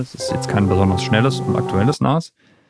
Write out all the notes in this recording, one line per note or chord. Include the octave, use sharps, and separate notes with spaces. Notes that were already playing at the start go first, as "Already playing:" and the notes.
C5
C3 B4
F#3 A4
F#3 G4
C3
C3
F#3
F#3 F#4
C3 F#4